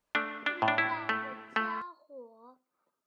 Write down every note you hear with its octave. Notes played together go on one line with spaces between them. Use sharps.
A3 D4
D4
A2
D4
E4
A3
A3